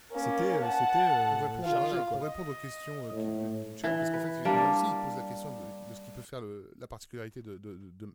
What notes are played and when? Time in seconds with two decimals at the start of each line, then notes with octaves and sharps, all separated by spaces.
0.12 A#3 C#4
0.64 F#5 A5
1.64 F4 F5
2.23 D#5
3.12 A2
3.84 E3
4.13 B4
4.45 G3 A#3 D4